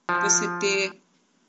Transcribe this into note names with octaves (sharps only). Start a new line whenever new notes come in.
F3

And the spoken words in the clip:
você ter